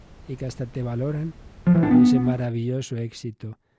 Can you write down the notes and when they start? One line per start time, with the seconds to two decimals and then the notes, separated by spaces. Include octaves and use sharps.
1.67 F3
1.75 E3
1.83 D4
1.91 B3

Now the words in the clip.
y que hasta te valoran por ese maravilloso éxito